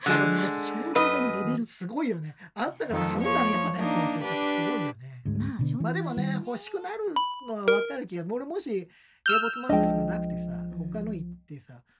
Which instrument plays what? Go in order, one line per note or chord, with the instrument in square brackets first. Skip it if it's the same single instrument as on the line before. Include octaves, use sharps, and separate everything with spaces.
[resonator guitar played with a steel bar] D3 G#3
F#2 B4 D#5
[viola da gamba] F2 D#3 A4
F3 C#5
A#3 D4 D#4
D4 G4 B4
[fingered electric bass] D2 G#2 G#3
B2 D3 B3
E3
D#3 G3
[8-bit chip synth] B5
A#4
[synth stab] E6 F6 G6
[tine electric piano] C2 F3 [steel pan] G#3 D4 [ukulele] D#5 G5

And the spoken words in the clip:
画見ました。衝動買いのレベル。すごいよね。あったから買うんだね、やっぱね、と思って、やっぱすごいよね。まあ、衝動買いまあでもね、欲しくなるのはわかる気がする。俺もし AirPods Max がなくてさ、うん他の行ってさ、